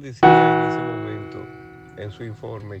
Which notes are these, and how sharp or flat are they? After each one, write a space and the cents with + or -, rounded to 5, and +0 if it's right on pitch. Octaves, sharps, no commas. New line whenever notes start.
E3 -35 F#4 +0